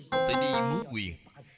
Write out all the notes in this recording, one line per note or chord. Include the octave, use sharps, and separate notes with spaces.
C4
C4
A#3